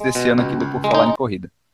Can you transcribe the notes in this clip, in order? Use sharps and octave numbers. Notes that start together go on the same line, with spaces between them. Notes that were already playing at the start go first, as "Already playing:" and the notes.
Already playing: G#3
B2
C#2
C#2
G#3
D#4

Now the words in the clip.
desse ano aqui do Por Falar em Corrida.